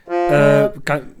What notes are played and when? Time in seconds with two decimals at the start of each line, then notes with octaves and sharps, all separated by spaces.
0.08 F3
0.36 G#3